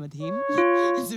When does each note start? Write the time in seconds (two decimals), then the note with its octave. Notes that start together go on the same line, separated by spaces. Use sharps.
0.23 C#5
0.58 F4